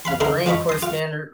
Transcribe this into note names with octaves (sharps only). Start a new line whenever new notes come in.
F5 B5 C6
D3 D#4 E4 A#4 C6
F3 F4 D#5 B5 C#6
C6 D#6
F4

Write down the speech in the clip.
the Marine Corps standard,